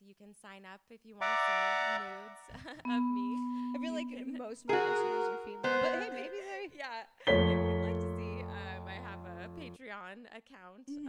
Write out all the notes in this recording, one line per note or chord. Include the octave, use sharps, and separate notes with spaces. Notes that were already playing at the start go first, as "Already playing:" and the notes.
D5 E5 F#5 A#5 D6
B3
F#4 G#4 A#4
B3 C5
F2 A3 A#3 C#5 B6 G7